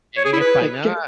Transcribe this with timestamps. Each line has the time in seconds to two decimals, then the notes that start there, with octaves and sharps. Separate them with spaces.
0.17 C#5
0.25 G#4
0.33 E4
0.41 B4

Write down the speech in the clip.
En España,